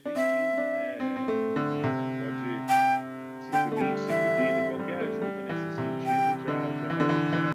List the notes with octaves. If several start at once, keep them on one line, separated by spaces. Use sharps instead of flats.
D4
C4 E5
D4
C4
C4
A3
D3
C3
G5
D3 G5
A3
A5
G3 G5
E3 E5
C4
C4
G3
A3
G3
E3
C3
G5
D3
E3
D3
E3
E3